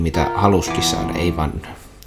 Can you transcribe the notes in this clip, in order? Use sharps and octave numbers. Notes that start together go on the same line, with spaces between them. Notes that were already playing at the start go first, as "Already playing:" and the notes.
F4 A#4 A#5
E2 B3 E4 G#5 D6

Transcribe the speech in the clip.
mitä haluskin saada, ei vaan